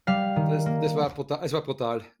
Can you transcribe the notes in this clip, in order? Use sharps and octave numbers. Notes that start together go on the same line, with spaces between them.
G3 F5
D#3
A#3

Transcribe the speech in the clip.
Und das, das war brutal, es war brutal.